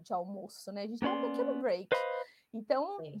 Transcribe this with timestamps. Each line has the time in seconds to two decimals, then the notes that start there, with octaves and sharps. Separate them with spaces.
1.02 A#3 B3 C#4 D5 C6
1.92 B4 C5 D#5 F5 B5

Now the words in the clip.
de almoço, né? A gente tem um pequeno break. Então, Sim.